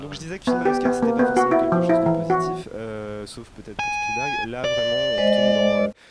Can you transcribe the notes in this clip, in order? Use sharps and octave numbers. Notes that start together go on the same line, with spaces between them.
B3
G4
B3
A#3
B3
F#4
E4
F3
E4
E3
F#4
G#5
D5
G#3 C5 D#5